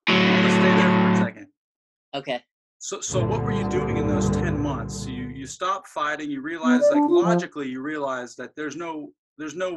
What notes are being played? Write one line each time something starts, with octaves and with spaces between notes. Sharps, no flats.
A2 F#3
C2 G2 A#2 D3
B3
D5
D4
F4
F3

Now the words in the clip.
I want to stay there yeah. for a second. Okay. So, so what were you doing in those 10 months? You, you stopped fighting, you realized like logically you realized that there's no, there's no